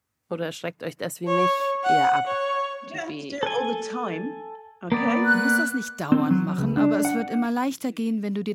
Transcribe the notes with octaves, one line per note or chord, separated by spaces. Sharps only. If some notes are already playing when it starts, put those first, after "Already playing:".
C#5
F#5
C#5
A4 G#5
A#3 B3 D5
F#6
C4
F#3
C#2
D4
F#5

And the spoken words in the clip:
Oder schreckt euch das wie mich eher ab? Okay? Du musst das nicht dauernd machen, aber es wird immer leichter gehen, wenn du dir